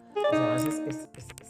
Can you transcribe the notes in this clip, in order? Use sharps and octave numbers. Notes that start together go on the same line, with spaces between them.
G#4
D5
D#4